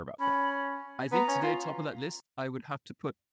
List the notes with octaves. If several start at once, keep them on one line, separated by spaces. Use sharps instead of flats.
C#4 B5
B3 A#5
C#4
F4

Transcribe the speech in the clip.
about them? I think today, top of that list, I would have to put